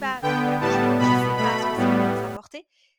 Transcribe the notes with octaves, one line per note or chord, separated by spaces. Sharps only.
D3 B3 G5
A2 G3 B3 A5
B2 B3 B5
B2 A3 B5
A2 G3 B3